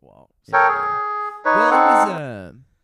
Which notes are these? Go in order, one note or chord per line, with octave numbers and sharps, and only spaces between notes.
A4 A#4 C#5 G5
G#4
D#4 B4 C#5
C4 D#4 A4 F#5